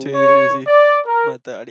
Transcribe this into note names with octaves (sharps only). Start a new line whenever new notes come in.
C#5
D5
A#4